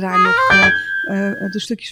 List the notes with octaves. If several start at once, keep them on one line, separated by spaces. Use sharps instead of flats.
G#4
A#4
C5
D5 G6
G#6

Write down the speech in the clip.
daar nog, de stukjes